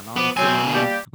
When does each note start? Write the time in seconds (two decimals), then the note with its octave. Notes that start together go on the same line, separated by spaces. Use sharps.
0.16 F3 B3 D6
0.37 B2 F#3 C4 G#5
0.73 G3 A#3 G4